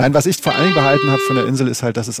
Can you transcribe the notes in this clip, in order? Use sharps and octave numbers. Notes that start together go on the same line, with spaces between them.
G4 G5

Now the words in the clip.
Nein, was ich vor allen Dingen behalten habe von der Insel ist halt, dass es